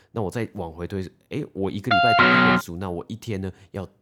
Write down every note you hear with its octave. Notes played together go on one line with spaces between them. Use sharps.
F5
B2 F#3 C6 F6 F#6